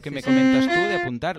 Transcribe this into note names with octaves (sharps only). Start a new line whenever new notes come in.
C4
F4